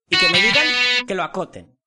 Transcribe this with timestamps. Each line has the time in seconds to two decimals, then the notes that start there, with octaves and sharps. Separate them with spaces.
0.14 F#4
0.34 G3
0.54 B3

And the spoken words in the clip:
Y que me digan que lo acoten.